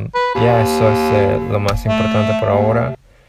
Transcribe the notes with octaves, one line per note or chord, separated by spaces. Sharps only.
B4
D#2
A3
D#2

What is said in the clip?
ya eso es eh, lo más importante por ahora.